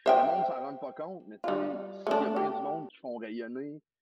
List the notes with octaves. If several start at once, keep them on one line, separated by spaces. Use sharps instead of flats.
C5 E5 G5
G3 F4
A3 D4
G4